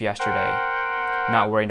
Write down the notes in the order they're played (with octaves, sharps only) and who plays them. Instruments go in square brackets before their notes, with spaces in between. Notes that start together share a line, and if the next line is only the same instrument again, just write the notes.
[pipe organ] A#4 C5 F#5 G5